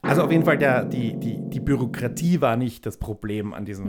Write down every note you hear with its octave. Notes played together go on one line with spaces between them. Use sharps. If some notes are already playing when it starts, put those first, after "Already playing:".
C#3 E3 F#3 A3 A#3 C4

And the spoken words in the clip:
Also auf jeden Fall, der, die, die, die Bürokratie war nicht das Problem an diesem